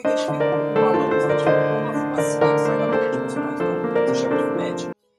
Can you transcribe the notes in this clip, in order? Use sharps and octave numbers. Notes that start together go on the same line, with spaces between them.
D4 C5 D#5
D3
A#4 D5
D3
A3 A4 C5
F4 A4
D4
A4 C5
D3
A#4 D5
D3 C5 D#5
A3
D4
D3 A#4 D5
D3 A#4 D5
A3 C5
D5
A#3 A4 C5
C3
D4
F3 A4 C5
A#3
A#4 D5
C3
A#4
D4 A4 C5
F3